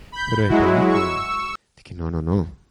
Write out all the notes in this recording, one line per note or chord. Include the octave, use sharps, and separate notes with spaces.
B5 G6
F#3 G#3 E4 F#4
C#6 E6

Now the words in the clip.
pero después dije, dije no, no, no.